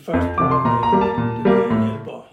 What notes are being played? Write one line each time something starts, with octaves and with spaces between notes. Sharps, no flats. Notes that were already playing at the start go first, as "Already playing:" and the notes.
F2
C3 F3 D6
C6
A#2 A#5
A#5
G3 A#3
A5
A#2
G3 A#3
A2